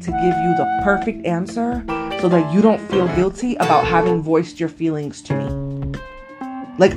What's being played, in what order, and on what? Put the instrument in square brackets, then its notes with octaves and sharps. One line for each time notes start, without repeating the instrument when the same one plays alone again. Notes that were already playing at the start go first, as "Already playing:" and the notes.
[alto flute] F#5
[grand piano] E3 A#4 G5 B5 D6 E7
G4 D5 D7 F#7
D5 E5 G#5 A5 C6
G#3
C2 A2 B3 C#4 C5 G7
D3 G#3 E4 G#4
[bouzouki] B2 A#3 F#4 A4
[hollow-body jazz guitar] C#3